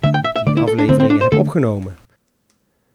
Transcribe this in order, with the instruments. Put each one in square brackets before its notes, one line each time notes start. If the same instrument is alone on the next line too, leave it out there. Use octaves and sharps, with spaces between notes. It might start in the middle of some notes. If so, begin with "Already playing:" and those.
[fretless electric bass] D3 A3 D4 [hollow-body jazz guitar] E5
[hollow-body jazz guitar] G5
E5
E5
[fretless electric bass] D3 A3 D4 [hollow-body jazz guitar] D5
[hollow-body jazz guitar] E4
A4
D4
[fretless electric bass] D3 A3 D4 [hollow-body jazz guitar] C4
[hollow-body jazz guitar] C4
D4
C5
[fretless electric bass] D3 A3 D4 [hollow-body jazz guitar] A4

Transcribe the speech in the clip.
die afleveringen heb opgenomen.